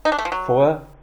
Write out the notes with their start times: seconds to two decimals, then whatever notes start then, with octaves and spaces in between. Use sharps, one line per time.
0.05 D#4
0.12 D4
0.18 A3
0.25 F3
0.32 F#3